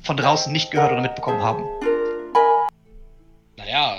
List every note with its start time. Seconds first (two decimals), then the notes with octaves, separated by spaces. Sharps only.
0.22 A4 C5 D#5 G5
0.75 A#4 D#5 F#5 A#5
1.28 G#4 C5 E5 A5
1.81 D4 F4 A#4
2.35 A#4 D#5 G#5 B5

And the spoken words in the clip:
von draußen nicht gehört oder mitbekommen haben? Naja,